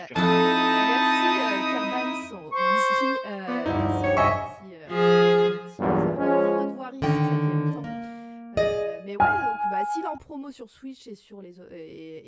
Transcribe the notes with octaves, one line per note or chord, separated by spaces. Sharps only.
F2 D#4 E4 A4 A5 D#6
C5 C#6
B3 C5 D5
F1 D2 G2 D#4 E4
G4 C#5
B1 G2 C#3 D#5 E5 G#5 C#6
F3 G#4
B1 E2 G2 A#2
F3 G#3 C#4
D3 D#3 C#4 G5
A#3
G#4 D5 D#5
G#5 F6